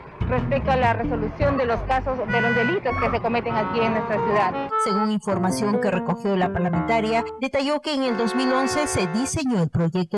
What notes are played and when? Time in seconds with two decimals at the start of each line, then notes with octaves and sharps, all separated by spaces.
0.20 A#1 F2 A2
0.37 D1 B2 E3 A#3
0.61 D2 D#3 G#3
0.87 G#2
1.04 E1 E3 D4
1.41 A#1 F2 A#2
1.77 G1
2.29 C3 F#3 G3 B4
2.90 F1 F#2 C4 C#6
3.49 F#3
3.78 F#3
3.90 A#3
4.16 A#4
4.32 F4
4.52 C#4
4.70 A4
4.87 A4
5.32 A#2
5.49 C3
5.73 B3
5.93 A#3
6.43 G3
6.58 C5
6.73 D#2
7.17 A4
8.07 F#4 A4 C5 F5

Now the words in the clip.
respecto a la resolución de los casos de los delitos que se cometen aquí en nuestra ciudad. Según información que recogió la parlamentaria, detalló que en el 2011 se diseñó el proyecto